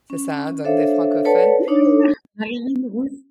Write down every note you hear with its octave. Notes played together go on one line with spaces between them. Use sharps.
C#4
D4 A4 C5 C#5 E5 F5
A4 B4 C#5 D5 F#5 A5
D4 D#4 C#5 D6